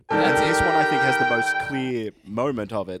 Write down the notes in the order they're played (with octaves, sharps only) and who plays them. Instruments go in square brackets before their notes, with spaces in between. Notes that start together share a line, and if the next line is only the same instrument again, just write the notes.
[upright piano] D#3 G3 A4 [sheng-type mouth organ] G4 A#4 [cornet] G5